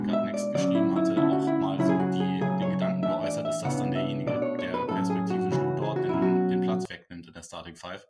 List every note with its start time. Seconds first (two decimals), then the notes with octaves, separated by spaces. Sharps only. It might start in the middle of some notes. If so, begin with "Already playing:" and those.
Already playing: B2 G#3 D4
0.13 E5
0.34 D5
0.55 D3 F#3 C#4 D5
0.75 E4
0.96 E4
1.16 D3 A3 C#4 E4
1.33 F#4
1.47 E4
1.78 C#3 F#3 C#4 E4
1.89 G#4
2.00 F#4
2.20 G#4
2.41 C#3 F#3 A3 G#4
2.62 C#5
2.82 E5
3.02 E3 A3 D4 E5
3.24 D5
3.45 E5
3.65 C#3 E3 B3 D4 F#5
3.96 E5
4.27 B2 A3 D4 D5
4.42 C#5
4.59 C#5
4.74 B4
4.89 A2 F#3 C#4 A4
5.10 G#4
5.30 F#4
5.51 C#3 E3 A3 F#4
5.82 G#4
5.96 F#4
6.09 B2 F#3 C#4 E4
6.22 F#4